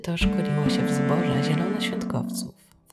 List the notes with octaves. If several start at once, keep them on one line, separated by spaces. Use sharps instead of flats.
D3 G3 A3
F#3 A#3 C4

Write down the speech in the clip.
to szkoliła się w zborze zielonoświątkowców w